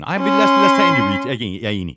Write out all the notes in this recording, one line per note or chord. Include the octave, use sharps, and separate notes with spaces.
C#4 C6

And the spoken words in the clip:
Nej, lad os, lad os tage Andy Reid. Jeg er, enig- jeg er enig.